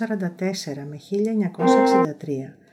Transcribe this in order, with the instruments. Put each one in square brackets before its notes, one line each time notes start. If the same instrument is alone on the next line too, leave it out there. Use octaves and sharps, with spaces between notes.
[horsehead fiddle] C4 [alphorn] A#4